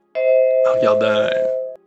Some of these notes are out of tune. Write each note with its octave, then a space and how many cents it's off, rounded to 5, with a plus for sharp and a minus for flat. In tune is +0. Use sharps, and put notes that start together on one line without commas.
C5 -10 E5 -45